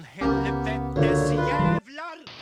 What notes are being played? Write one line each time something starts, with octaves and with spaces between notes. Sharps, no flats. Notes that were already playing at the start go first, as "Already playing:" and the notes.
C#2 A#3 B3 C#4 G4
B1 A#2 D3 A#3 C#5
F4 B4 C6
E3 G3